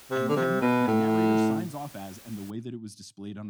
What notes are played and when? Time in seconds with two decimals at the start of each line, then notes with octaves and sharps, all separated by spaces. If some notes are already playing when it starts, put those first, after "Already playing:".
0.11 C3
0.28 D3
0.36 C3
0.61 B2
0.87 A2